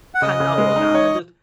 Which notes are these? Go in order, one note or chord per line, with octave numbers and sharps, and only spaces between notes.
F#5
C#3 D#5
C#3
G#3
D#4
C#5